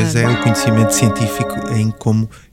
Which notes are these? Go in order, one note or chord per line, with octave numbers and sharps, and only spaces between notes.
G#3 C#4 D4 C#5 F5 A#6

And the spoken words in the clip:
coisa é o conhecimento científico em como